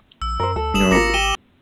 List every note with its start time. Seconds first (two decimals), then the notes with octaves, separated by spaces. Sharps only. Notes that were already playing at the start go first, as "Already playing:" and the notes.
0.22 A#1 E6
0.40 F#2 A#4 C5
0.56 D2 A4
0.74 F#1 D#6 E7 F#7
0.91 G#1 F4 A#4 D6 A#6 C#7
1.14 G4 D#7 E7 G7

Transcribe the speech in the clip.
you know,